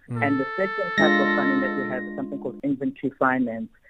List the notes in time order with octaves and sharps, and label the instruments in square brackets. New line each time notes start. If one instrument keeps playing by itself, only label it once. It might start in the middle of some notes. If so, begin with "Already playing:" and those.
[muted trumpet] A4
[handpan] G#3 D4 F4 [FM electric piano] A#6